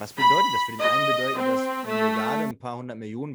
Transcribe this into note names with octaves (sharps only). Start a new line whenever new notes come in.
B5
D#5
C4
A3